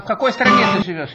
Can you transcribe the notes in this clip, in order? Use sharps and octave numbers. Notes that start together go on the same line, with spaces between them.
A#5
G3 G#3 D6
A5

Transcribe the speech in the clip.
в какой стране ты живешь,